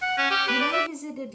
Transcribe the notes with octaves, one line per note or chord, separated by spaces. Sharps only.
F#5
C#4
G4
B4
D5
E5